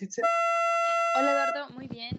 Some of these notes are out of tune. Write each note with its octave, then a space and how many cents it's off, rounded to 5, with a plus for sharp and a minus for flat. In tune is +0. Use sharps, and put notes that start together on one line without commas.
E5 +45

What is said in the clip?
Itzel? Hola, Eduardo. Muy bien.